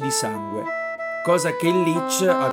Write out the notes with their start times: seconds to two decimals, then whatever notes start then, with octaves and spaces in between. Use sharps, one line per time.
0.01 A4
0.34 E4
0.65 E5
0.99 E5
1.31 B4
1.63 E4
1.95 C4
2.27 C4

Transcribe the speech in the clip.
di sangue, cosa che il Lich ha